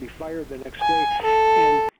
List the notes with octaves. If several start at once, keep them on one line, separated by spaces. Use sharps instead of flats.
G#5
A4